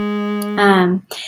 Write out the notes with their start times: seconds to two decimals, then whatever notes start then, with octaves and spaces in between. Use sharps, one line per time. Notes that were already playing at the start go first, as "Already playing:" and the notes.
Already playing: G#3